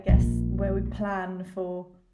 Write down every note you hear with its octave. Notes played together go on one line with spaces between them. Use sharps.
A#1 G#3